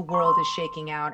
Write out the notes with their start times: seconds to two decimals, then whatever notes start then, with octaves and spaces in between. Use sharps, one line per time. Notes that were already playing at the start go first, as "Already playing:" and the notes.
0.09 A#5
0.14 C#6
0.20 E6
0.25 C6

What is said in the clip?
world is shaking out